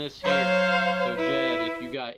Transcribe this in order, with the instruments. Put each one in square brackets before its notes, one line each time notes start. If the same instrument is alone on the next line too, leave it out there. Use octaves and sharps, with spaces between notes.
[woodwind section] F#3 C#5 [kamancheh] C5 F5
[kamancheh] E4 B4